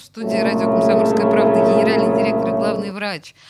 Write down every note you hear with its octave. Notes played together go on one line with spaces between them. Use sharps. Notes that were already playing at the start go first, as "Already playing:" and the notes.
C2 A#2 C#3 F#3 G#3 A3